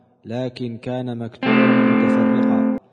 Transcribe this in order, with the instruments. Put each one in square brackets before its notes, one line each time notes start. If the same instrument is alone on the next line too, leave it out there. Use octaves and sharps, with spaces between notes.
[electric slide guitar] A3 C4